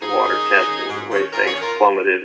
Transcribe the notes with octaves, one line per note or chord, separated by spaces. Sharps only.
G#2 D#4 G#4
D#3 C#4
G#2
D#3 C#4
G#2
D#3 C#4
G#2 F4 A#4
G#4 C#5
D#3 C#4
F4 A#4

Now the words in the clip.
the water temps and the way things plummeted,